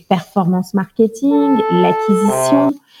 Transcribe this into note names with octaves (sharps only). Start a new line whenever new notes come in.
A4
C3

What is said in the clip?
performance marketing, l'acquisition.